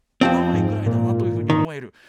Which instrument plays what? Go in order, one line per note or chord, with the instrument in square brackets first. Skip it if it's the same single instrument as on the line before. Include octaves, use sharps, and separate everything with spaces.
[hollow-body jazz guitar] F2 F3 C4
[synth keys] G#2
A#2
[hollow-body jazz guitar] D#3